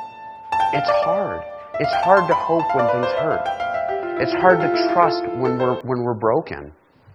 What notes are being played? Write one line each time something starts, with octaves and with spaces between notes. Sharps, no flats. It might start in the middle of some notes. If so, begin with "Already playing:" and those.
Already playing: A5
A5
G5
F5
D5
D5
E5
F5
G5
A5
C6
B5
A5
F5
D5
B4
C5
E5
F5
G5
F5
E5
G4
F4
E4
F4
G4
A4
F4
E4
F4
A4
A4
C5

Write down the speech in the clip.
It's hard. It's hard to hope when things hurt. It's hard to trust when we're, when we're broken.